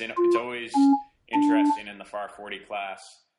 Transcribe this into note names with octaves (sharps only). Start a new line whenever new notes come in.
F4
C#4
D4